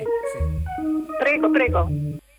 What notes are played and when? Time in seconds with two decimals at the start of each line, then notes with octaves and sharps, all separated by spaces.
0.06 A#4
0.23 C#5
0.40 D#2
0.66 F#5
0.78 D#4
1.09 D#5
1.36 D#4
1.67 E2
1.89 D3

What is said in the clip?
un... Sì. Prego, prego.